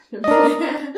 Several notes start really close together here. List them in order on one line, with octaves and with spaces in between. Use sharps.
D#5 D4 A#4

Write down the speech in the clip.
Nebo...